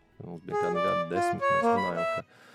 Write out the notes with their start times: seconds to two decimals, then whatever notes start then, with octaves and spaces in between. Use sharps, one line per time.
0.52 G#4
0.75 D5
1.15 F4
1.41 C#5
1.62 A#3
1.77 B5
1.96 E5